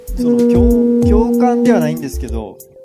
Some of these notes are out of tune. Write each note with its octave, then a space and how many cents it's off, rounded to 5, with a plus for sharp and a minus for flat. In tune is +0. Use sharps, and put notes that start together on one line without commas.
A#3 +40